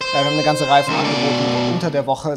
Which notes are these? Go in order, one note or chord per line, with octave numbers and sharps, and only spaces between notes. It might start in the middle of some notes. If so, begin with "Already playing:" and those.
C5
C#2 D#3
B2 D5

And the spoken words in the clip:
Wir haben eine ganze Reihe von Angeboten unter der Woche.